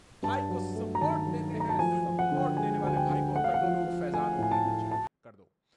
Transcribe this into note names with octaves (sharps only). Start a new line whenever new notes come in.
G2 A5
F#3
A3
A#5
D#3 A5
F#3
A3
A#5
A5
F3 G#5
F3
F#5
D3
G5
G#3 G#5
D2 G#5
G5
D3
A3 F#5
F5
F#5
F3
F3
A3 G#5
A2 G#5
A5
A2
A5